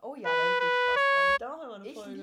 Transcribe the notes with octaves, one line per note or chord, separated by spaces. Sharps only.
B4
B4
C#5